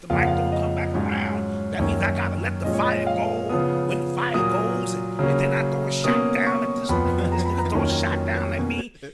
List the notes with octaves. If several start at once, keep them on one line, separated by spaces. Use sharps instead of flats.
F2 C#3 F3 A#3 F5
F#5
F5
D#5
G#2 F#3 C#4 C#5
F#2 D#3 A#3 C#4 C#5
A#2 F3 G#3 C#4 D#5
C#5
D#5
F5
C#3 F3 B3 D#6
A#2 F#3 A#3 D#6
C#3 F#3 A#3 C#4
B2 A#3 C#4 D#6
C#6
F2 F3 B3 B5
A#5
B5
A#5
F2 D#3 F#3 A#3 C#4
B2 A#3 C#4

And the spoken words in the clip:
the mic don't come back around, that means I gotta let the fire go when the fire goes, and, and then I throw a shot down at this nigga, this nigga throw a shot down at me,